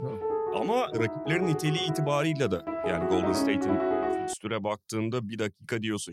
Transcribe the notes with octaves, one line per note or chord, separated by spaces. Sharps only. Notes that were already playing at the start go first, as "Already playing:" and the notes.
Already playing: A4
A4
G#4
F#4
D#4
E4
G#4
F#4
G#4
G#4
F#4
F#4
E4
E4
G#4
F#4
E4
D#4
C#4
F#4
E4
F#4
G#4
F#4